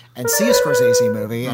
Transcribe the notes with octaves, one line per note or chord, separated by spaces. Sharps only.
A#4
D5
C#5
B4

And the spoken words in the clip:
and see a Scorsese movie Mm-hmm.